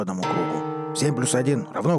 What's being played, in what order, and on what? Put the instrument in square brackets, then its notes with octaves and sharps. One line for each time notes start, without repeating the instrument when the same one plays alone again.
[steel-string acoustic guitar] D3 D#3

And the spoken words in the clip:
одному кругу. Семь плюс один равно